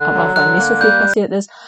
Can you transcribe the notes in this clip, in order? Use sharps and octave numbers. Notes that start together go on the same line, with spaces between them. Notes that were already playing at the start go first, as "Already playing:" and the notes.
Already playing: D3 F#6
F#3
D3 F#6
A#3
G3 G6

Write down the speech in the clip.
am Anfang nicht so viel passiert ist,